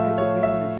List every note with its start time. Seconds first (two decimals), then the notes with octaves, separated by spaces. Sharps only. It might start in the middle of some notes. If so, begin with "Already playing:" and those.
Already playing: A2 F3 A3 E5 F5
0.18 C#5
0.43 E5